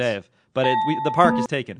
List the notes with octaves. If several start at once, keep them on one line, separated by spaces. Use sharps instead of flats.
A5
A#3